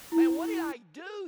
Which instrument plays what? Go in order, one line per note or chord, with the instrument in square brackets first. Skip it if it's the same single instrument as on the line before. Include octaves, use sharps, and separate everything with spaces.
[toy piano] E4